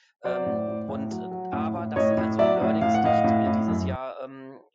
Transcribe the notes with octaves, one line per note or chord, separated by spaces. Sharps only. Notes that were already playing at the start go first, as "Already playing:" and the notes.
F#3 C5 D5
A2
A2
A2
F#3
F#3
A2
A2
A2 C#5 D#5
A2
F#3 D5 E5
A2
A2 F5
F#5
A2 D#5 F5
A2
A2
F#2